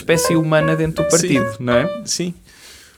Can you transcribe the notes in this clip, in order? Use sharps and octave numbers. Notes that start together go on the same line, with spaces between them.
B4
C5
C#5
D5
C#5
D5